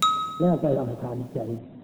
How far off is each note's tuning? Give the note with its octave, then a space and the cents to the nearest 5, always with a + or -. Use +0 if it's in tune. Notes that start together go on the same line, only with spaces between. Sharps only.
D#6 +40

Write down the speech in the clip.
แล้วก็ลำคาญใจ